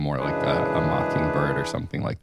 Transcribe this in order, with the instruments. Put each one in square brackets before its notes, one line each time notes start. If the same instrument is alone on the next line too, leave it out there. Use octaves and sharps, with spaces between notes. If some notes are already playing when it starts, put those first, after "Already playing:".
[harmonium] F#2 C#3 G#3 [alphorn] E3 [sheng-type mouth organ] D4 G#4 B4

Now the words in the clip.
more like a, a mockingbird or something like